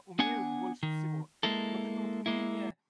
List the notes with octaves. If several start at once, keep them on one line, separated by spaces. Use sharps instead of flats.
B3 D4 F#5 G#5
D#3
G#3 A#3 E4 A4
G#3 A#3 E4